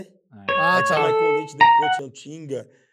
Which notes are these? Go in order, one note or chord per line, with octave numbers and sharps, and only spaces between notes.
C#5
A4
A#5
F#5